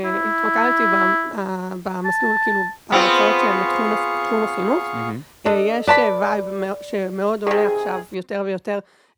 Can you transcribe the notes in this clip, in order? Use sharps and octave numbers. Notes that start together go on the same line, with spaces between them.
E4
A5
B3 C4 F4 G#4 F5 C#6
D4 A4 D#5
B4 D5 A5 B5
C3 D#3 G#4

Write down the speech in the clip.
התמקדתי במסלול, כאילו, בהרצאות שהן לתחום החינוך. Mm-hmm. יש vibe שמאוד עולה עכשיו יותר ויותר